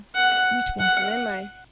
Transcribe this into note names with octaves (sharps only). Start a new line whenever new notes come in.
F#5
F#5